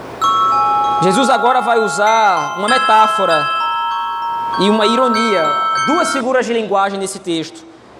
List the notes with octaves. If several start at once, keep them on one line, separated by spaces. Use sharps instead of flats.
C#6 E6
G#5
C#6 E6
F6
C7 E7 G7
F6
C7 E7 G7
C6
E6 G#6 E7 G7
C6
E6 G#6 E7 G7
A#5
C#6 G6
A#5
C#6 G6
E6
G6 C#7 G7
E6
G6 C#7 G7
F6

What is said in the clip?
Jesus agora vai usar uma metáfora e uma ironia, duas figuras de linguagem nesse texto.